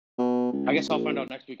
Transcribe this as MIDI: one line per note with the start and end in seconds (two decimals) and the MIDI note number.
0.18 0.50 47
0.53 0.83 37
0.89 1.22 34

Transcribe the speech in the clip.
I guess I'll find out next week.